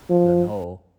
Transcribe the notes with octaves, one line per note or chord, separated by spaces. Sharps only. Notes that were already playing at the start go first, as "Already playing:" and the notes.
F3